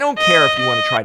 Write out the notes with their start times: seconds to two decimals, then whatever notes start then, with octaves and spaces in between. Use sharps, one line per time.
0.19 D#5
0.60 D#5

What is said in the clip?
don't care if you want to try